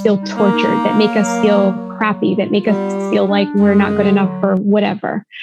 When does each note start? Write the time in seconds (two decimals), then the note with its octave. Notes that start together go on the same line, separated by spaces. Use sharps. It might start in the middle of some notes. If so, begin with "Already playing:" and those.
Already playing: G3
0.22 D#4
0.37 A#3
0.52 D#4
0.84 F#3
1.15 F#3
1.45 F#3
1.75 F#3
2.05 A#3
2.37 F4
2.67 G3 B3
2.98 G4
3.28 D4
3.59 F#2 G#3
3.90 D3
4.21 F#3